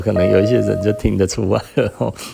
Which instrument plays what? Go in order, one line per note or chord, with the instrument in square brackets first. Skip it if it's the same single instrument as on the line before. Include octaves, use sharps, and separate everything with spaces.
[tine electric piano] D#5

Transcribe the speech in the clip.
可能有一些人就听得出来了哦，